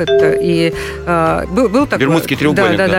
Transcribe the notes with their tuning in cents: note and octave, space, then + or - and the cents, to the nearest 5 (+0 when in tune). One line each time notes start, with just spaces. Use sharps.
G4 +30 E5 +20